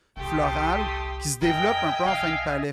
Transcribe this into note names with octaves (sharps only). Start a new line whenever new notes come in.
G1 C2 A3 G4 G5 C6 D#6
F2 A#4 D#5 E5 G5 G#5
C2 F5